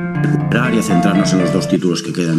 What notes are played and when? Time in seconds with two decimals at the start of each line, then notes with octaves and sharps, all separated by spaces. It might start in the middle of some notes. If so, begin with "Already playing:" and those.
Already playing: F3
0.15 D3
0.40 F2
0.65 A3
0.90 F3 F5
1.14 D3 E5
1.40 F2 D5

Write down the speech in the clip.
recuperar y a centrarnos en los dos títulos que quedan.